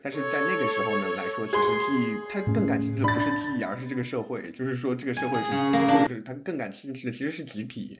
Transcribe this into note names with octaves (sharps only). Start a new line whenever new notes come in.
A4 C#5
G#4 C6
A2 C#4
D4 B5 A6
G#5
G#4
C#3
A#3
D4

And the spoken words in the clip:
但是在那个时候呢？来说，其实记忆他更感兴趣的不是记忆，而是这个社会。就是说，这个社会是集，或者是他更感兴趣的其实是集体。